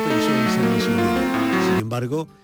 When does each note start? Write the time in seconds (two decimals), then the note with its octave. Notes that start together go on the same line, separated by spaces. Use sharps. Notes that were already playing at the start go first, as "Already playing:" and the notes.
Already playing: A3 A4
0.10 D#4
0.28 A3
0.46 F#3
0.63 A#3
0.81 A#3
0.98 F4
1.16 C4
1.34 A2
1.53 F#3